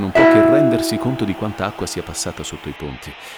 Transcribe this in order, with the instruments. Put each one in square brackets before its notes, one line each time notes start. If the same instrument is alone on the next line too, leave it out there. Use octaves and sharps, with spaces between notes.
[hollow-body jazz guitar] E4 F#4 E5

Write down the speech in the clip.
non può che rendersi conto di quanta acqua sia passata sotto i ponti.